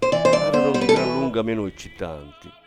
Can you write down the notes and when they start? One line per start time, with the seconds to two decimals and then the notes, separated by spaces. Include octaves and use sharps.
0.02 C5
0.12 E3 D5
0.25 C5
0.32 G2 D5
0.53 B3 C5
0.74 G3 C5
0.81 B4
0.89 A4
0.95 E3 B4